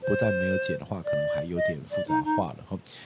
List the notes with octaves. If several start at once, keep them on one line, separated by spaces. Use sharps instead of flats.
C5
D5
D#5
D5
D#4
D#4